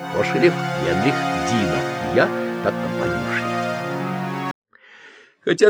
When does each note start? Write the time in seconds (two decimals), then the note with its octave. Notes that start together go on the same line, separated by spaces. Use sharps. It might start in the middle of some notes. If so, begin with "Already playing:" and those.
Already playing: C#3 F3 F#5
0.33 F5
0.81 D#5
1.29 F5
1.77 A#2 F3
2.73 F5
3.21 D#5
3.69 C#3 F#3
4.17 C#5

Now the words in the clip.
Кошелев, Генрих, Дина и я так компании ушли. Хотя